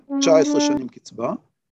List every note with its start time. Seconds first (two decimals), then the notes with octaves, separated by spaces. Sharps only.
0.11 C#4
0.45 D4